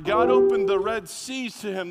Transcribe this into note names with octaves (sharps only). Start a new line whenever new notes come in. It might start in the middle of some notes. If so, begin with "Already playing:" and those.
F4
B3
G4